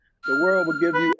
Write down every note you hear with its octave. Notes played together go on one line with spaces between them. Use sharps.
F6
B4